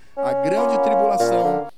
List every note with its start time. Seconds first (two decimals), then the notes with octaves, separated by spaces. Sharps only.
0.18 C#4
0.57 A#3 B3 F4
1.20 A#2 C#4 A#4 F5
1.44 D3